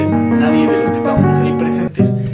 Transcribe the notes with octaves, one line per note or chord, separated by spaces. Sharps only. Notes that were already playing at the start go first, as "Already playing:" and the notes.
Already playing: D#4
A#2
A#3
D#4
A#3
A#2
C#4
F#4
A#2
A#2